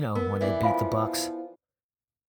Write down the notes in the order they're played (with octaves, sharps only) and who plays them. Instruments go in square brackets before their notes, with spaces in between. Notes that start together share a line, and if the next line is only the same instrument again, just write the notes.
[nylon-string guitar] B3 [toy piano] A#4
[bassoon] E3 [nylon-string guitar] B3 E4 D5
[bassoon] F3 [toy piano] F4 F5 G#5